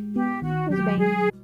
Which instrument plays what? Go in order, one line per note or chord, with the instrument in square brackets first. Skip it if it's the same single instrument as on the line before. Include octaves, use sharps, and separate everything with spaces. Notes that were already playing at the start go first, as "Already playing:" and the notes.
Already playing: [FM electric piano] G#3
[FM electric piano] B3 [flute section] G4
[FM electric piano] D#3 [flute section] F#4
[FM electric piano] F#3 [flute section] G4
[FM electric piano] F#3 [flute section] G#4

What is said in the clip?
Pois bem,